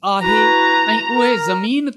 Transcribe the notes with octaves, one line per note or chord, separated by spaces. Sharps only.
E4 F#4 B4 A#5
A#4 A#5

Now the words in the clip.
आहे ऐं उहे ज़मीन